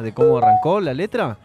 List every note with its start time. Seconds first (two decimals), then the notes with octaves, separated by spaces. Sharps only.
0.21 A#4
0.42 F#5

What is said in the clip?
¿De cómo arrancó la letra?